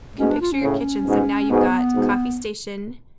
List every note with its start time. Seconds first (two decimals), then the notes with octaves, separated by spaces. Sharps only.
0.19 G#2 B2 C#4
0.30 D4
0.41 F4
0.52 C#4
0.62 A2 C#3
1.06 G#2 B2
1.50 G#2 B2 B3
1.94 G#2 B2